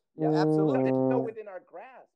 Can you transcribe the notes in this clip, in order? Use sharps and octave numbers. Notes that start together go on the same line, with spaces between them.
D#3
C3